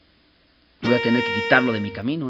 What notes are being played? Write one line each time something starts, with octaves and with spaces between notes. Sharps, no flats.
A#4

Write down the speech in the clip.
voy a tener que quitarlo de mi camino.